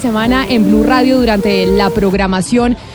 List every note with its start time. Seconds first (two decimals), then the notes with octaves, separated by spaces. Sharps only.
0.15 G3
0.57 D4
1.39 A#4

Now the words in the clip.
semana en Blue Radio durante la programación